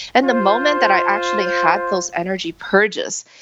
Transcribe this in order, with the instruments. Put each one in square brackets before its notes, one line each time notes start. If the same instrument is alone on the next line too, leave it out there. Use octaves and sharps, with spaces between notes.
[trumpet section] F4 C5